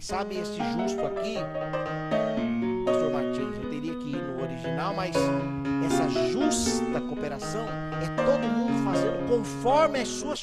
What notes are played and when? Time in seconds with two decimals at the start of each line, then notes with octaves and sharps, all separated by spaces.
0.09 G#3
0.35 G#3
0.59 A#3 F5 G5
0.79 E5 F#5
0.85 G3
0.98 D#5 F5
1.10 G3
1.16 D5 E5
1.35 D#3 C#5 D#5
1.54 C#5 D#5
1.61 D#3
1.73 C5 D5
1.86 D#3
2.11 A3 C#5 D#5
2.37 A#2
2.62 F#3
2.87 B2 C#5 D#5
3.13 B2
3.38 G#3
3.62 B3
3.88 B3
4.13 F3
4.38 E3
4.64 E3
4.90 E3
5.15 C#3 B4 C#5
5.39 C#3
5.65 C#3
5.90 B2 F4 G4
6.15 B2 E4 F#4
6.40 A#3 D#4 F4
6.66 B2 G4 A4
6.92 B3
7.17 G#3
7.42 D#3
7.67 D#3
7.92 D#3
8.17 A#3 C5 D5
8.43 A#3
8.68 C#3
8.93 F3 C#5 D#5
9.19 C#3
9.44 C#3
9.69 G#3 C#5 D#5
9.94 B2
10.20 G#3